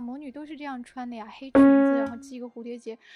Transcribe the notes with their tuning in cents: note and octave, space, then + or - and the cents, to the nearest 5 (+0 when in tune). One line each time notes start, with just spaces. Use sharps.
C#4 -10